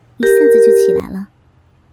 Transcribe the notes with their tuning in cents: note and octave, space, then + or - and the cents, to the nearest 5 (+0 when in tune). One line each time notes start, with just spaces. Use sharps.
G4 +0 A#4 +0